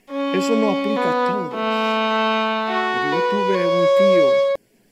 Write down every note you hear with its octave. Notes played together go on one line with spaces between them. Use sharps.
C#4
B3
A3
F#4
B4
C#5